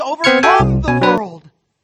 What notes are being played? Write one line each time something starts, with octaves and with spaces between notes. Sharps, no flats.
B3 C4 C5 F6 G#6 C#7
F#4 A4 E5 G5 G#5
C2
B2 G#5
F#3 D4 B4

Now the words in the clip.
overcome the world